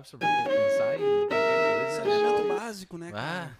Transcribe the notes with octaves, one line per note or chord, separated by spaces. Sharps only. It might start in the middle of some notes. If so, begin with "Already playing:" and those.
G#5
C#5
G#4
A#4 E5
G#4 G#5